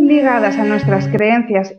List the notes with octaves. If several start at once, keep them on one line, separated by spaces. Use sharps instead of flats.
C#4
C#3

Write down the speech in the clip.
ligadas a nuestras creencias